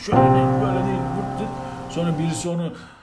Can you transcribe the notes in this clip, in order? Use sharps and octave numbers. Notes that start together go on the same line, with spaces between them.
A#1 C3 C4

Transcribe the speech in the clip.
Şöyle değil mi? Böyle değil mi? Vırt vırt. Sonra birisi onu